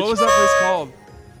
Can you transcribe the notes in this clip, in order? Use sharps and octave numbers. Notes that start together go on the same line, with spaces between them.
D5
C#5 D#5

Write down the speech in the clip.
What was that place called?